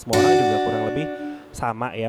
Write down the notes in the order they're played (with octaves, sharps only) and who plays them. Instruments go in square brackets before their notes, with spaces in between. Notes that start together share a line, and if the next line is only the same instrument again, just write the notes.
[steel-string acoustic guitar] D4 F#4